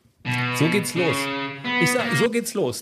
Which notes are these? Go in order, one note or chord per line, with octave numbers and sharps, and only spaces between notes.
B2
C#3
B3
A#3